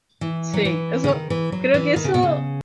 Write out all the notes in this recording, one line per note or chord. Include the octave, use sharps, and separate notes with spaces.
E3
F#3
E3
C#3
D#3
E3
F#3
E3
D#3
C#3
B2
C#3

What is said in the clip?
Sí, eso, creo que eso